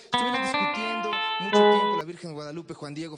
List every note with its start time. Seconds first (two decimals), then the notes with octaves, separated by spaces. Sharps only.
0.14 B3
0.34 C4
0.54 D4
0.74 F4
1.13 A4
1.53 G#3 B4